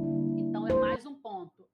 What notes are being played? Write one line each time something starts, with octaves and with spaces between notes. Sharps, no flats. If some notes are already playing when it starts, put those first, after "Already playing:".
Already playing: D3 G3 A#3 D4 E4
C5